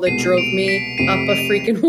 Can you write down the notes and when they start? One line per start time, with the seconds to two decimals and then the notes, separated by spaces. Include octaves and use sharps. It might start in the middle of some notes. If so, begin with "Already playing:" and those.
0.06 C2 B2 G#3 C7 D#7
0.37 D7 F7
0.68 B6 D7
0.98 F1 F2 C3 C7 D#7
1.29 D7 F7